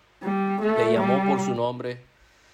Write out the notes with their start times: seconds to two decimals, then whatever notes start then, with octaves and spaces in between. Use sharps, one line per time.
0.23 G3
0.62 A3
1.00 G3